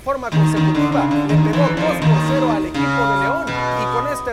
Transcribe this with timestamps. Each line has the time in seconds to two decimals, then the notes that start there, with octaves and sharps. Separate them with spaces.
0.32 D#2 D#3
0.56 D#2 D#3
0.75 D3
0.92 C#3
1.11 D3
1.29 D#2 D#3
1.53 E2 E3
1.77 F2 F3
2.02 D#2 D#3
2.74 C#3
3.47 B2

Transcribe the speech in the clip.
forma consecutiva, le pegó 2 por 0 al equipo de León y con este